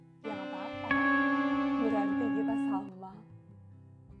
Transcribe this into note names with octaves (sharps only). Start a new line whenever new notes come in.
C4 D4
C#4 C#5